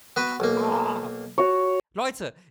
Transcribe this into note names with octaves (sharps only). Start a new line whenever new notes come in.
B3 F#4 B4
B1 A#3
F#4 C#5